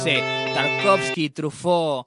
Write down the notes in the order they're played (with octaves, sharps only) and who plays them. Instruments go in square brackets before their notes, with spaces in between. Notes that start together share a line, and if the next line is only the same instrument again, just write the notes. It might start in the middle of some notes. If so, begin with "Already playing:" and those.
Already playing: [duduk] C3
[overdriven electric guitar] A4
A4
G4